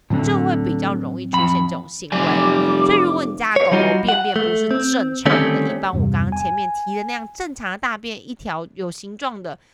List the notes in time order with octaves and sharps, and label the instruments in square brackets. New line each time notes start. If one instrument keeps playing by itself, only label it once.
[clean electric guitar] D2 D3 [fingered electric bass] A2 F#3 C4
[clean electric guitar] F2 B5
[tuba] F1 [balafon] F#3 [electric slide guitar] G4 D5 G#5 [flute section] D6
[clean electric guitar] C#5
F#3 G3 D#4 F4 F#4
F#5
A3
C4
D3 D#3 G3 A3 C4 C#4
[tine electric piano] E2 G2 C3 G3
G#5